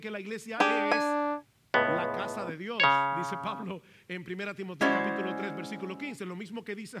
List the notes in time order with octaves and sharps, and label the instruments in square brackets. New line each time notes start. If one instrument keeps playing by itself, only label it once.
[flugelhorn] D4 [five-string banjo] G4 G#4
[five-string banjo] G#5
[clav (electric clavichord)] C#2 A2 B3
C#3 C#5
[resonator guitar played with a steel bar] G#3 C#4 E4 F#4 C5 D5